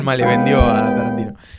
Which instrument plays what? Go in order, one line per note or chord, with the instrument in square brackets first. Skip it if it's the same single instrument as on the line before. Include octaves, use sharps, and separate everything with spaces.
[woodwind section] D#2 B4 G5 [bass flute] G#3 [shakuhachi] B3 [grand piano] F5 B5